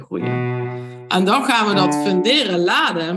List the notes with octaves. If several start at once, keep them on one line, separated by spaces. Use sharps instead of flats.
B2
D3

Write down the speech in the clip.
groeien. En dan gaan we dat funderen, laden